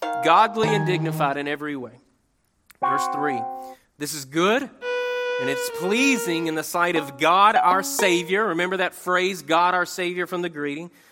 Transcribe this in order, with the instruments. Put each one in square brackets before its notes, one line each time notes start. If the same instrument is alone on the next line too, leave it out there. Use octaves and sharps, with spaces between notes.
[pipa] D#3 F5
[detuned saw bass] D#3 [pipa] D#4 G4 G#5
[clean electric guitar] C4 F#4
[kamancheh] B4
A#4
[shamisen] C#4
F#5
C#4
A#4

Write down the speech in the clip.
godly and dignified in every way. Verse 3 This is good and it's pleasing in the sight of God our Savior. Remember that phrase, God our Savior, from the greeting.